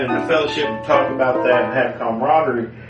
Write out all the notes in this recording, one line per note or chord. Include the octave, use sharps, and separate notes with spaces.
D4 E4 F#4 F#5 A5 D#6
A5
C#5 A5
E4 C5 F5 A5 D6
E4 A#4 C5 A#5
B4 D5 D#5 G5 A5 C6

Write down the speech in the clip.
and to fellowship and talk about that and have camaraderie